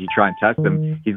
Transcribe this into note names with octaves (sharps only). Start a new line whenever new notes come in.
A5
D#3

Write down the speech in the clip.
you try and test him, he's